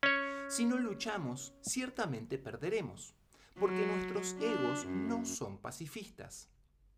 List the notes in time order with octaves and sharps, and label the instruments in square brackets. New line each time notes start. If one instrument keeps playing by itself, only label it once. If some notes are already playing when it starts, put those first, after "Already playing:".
[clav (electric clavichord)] C#4 C#5
[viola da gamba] F#3
D4
F#2